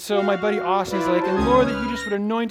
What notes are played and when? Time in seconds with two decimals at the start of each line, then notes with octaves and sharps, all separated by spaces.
0.10 F#4 F5
0.89 E4 F4 B4 D5
1.20 F#4 C5 A5
1.35 C#2 D#3 C#4 D#6 G#6
1.65 B4 F6
1.95 A#6